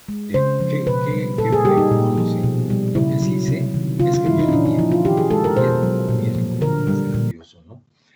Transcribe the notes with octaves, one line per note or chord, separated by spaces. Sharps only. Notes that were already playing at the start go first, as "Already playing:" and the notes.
G#3
C#3 C5
F3
B2 B4
G3
A#2 A4
G#4
G3 G4
D#4
A#2
F3
B2
G3
C#3 E4
F#3
C3
D#3
C#3 F4
F4
E3 E4
D#4
C#4
A#2 D4
D#4
F3 E4
F4
D#3 G4
G#4
G#3 A4
A#4
B2 C5
F#3
A#2
F3
D3 A#4
G3
A#2